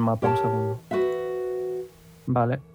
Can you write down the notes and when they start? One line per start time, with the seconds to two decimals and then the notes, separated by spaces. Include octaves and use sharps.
0.22 G4 A#4 C#5 F#5 A5
0.91 F#4 B4 C5 E5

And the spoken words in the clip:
mapa un segundo. Vale.